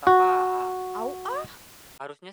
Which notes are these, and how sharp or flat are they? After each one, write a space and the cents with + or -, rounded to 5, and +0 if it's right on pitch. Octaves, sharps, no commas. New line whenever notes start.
F#4 -5